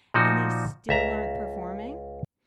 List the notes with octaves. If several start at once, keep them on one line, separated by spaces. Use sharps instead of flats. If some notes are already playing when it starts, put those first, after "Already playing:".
A#2 F3 D#4 F#4
C#2 E5 A#5